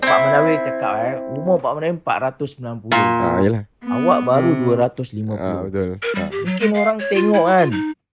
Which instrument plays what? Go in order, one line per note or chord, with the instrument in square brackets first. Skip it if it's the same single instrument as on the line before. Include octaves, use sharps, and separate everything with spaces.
[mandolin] C4 E4
[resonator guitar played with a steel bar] A#2
[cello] B3
C3
[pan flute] A#4
G3
G4
F#3
G#3
F5
C#5
F4
E4
F4
D#4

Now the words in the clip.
Pak Menawir cakap eh umur Pak Menawir 490. Ha, yalah. Awak baru 250. Ha, betul. Ha. Mungkin orang tengok kan.